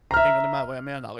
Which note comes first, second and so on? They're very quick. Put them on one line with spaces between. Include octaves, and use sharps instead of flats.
A#5 F6 E5